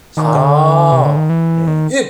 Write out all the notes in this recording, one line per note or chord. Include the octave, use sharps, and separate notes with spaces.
D#3
D3
C3
D3
D#3
E3
D#3